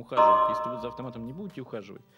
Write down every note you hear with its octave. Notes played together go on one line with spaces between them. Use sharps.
A4 D#5 A#5 C6 D6 E6